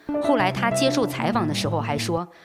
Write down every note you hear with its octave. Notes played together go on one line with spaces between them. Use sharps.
D4
D5
D4 E5
C3
G3
C3 E5
D4
C3
A#3
A2
G3
A2
A#3
A2